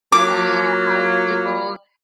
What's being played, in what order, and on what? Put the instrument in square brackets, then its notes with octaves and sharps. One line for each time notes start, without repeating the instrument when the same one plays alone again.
[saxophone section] F#3 A#3 F4 [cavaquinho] D6